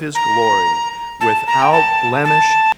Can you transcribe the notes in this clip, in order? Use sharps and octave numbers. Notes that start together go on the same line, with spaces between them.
A#5
A5
A#5
G5
A5
A5